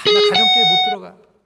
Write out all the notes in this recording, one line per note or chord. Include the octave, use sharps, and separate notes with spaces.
G#4
F#5